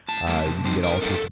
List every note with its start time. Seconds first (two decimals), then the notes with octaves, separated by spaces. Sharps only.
0.08 A2 A5
0.27 G3 A#3
0.46 C3
0.65 G3 C4 D#4
0.83 D3 A#4
1.02 G3 A#3 D#4 A4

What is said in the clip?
uh, you can get all sorts of